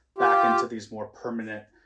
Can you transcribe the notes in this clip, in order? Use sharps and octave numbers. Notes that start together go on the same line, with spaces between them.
F4 G4